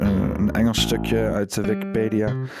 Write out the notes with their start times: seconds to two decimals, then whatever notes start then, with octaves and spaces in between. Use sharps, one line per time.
0.04 D2
0.77 A1
1.64 G3
2.27 C3